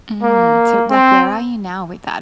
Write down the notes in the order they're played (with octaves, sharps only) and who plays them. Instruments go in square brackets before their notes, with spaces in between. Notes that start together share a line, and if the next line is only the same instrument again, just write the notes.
[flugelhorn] A#3
C4